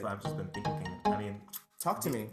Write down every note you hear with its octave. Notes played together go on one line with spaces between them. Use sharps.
D#3
A#5
D#3 G#5
A#5
G#3 G#5